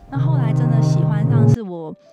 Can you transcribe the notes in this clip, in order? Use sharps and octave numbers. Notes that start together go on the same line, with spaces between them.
C3 D#3
A#2 C#3